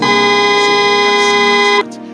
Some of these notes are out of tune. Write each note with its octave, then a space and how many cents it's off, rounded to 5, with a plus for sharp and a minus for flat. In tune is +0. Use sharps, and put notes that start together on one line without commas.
G#4 -25 B5 +45